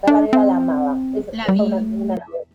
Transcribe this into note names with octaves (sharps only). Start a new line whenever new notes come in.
D4
C4
G3
A3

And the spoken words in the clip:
Perla Negra la amaba. Es, la vi. una,